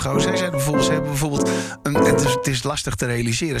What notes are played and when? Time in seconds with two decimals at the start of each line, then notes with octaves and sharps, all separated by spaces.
0.13 A2 F#3 A3 C4 C#5
0.34 C#5
0.54 C#5
0.73 A2 F#3 A3 C4 C5
1.35 A2 F#3 A3 C4
1.95 A2 F#3 A3 C4 B4
2.10 A#4
2.26 B4